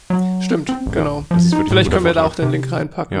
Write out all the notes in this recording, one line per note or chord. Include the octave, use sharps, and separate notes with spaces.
F#3
C4
A1
F3
D#4
A2
E2
C3